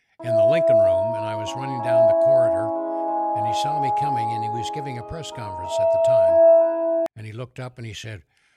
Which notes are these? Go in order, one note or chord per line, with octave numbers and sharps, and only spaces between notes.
E4
E4
A#4
C#5
C#4
E4
E4
C#4
G#3
G#3
G#3
G#4
C#4
G#4
D#5
D#5
A#4
E5
E5
E4
B4